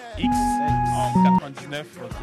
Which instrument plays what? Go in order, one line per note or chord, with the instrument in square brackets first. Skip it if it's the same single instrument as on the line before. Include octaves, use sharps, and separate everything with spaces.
[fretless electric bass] B3 [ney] G#5
[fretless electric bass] B2
[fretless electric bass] F#3 [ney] A#5